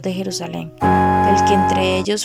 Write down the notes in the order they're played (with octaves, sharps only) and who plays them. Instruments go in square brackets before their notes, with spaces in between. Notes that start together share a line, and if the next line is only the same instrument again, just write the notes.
[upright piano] F#1 F#3 [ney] G#5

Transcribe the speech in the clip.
de Jerusalén. El que entre ellos